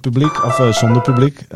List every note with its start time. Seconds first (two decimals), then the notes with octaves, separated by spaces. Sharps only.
0.24 D6
0.36 D6
0.50 E5
0.77 F5
0.90 B4
1.08 E6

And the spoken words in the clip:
publiek, of zonder publiek